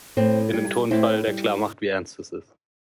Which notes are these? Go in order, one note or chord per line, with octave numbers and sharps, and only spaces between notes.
A2 C4
G3
A2 C4 E4
G3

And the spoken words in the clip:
In einem Tonfall, der klar macht, wie ernst es ist.